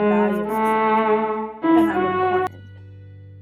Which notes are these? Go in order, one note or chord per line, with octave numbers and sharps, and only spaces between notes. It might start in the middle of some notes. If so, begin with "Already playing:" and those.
Already playing: G#3
A3
E4
F#4